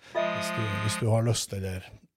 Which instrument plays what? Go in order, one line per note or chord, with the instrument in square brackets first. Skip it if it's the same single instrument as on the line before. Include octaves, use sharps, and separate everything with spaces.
[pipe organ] F3 G#3 D#6 [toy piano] F4 D#5 E5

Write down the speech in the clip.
Hvis du, hvis du har lyst eller,